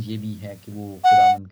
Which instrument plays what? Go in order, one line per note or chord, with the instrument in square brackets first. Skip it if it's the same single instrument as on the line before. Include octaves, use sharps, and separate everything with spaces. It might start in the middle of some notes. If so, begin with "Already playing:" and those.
[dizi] F#5